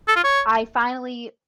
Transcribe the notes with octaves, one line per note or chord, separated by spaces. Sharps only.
A4
F4
C#5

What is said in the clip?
I finally